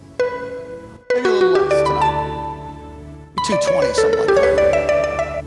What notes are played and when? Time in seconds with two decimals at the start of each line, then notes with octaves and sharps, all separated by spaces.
0.20 B4
1.10 B4
1.25 F#4
1.41 F#4
1.55 G4
1.71 D5
1.86 B5
2.02 A5
3.38 B5
3.52 D5
3.67 C#5
3.82 B4
3.98 A4
4.13 A4
4.28 G4
4.37 C#5
4.43 B4
4.58 D5
4.73 E5
4.89 D5
5.04 D5
5.19 E5